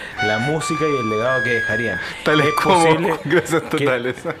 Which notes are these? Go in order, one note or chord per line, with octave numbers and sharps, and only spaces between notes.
F#5
D6
G#6
D6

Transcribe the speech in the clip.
la música y el legado que dejarían. Tales es como posible gracias totales.